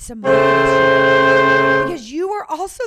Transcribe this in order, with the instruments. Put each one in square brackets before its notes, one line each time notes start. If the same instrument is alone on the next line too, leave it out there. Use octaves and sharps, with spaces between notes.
[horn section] C#3 A3 C4 C5